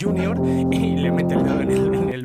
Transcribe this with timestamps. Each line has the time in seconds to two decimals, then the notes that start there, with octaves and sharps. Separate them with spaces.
0.06 F1
0.37 C3
0.71 F1
1.03 F2
1.35 C2
1.67 G3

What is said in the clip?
junior, y le mete el dedo en el, en el